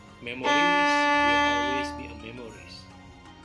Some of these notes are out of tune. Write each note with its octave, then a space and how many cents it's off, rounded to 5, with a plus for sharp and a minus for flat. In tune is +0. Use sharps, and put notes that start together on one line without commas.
D4 -20